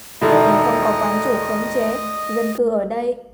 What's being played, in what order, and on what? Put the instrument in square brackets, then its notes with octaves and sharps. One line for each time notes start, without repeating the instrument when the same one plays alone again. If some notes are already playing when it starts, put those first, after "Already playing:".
[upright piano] E1 D3 D#3 [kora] E4 A4 [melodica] D#5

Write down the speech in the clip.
Nếu không có quán chủ khống chế, dân cư ở đây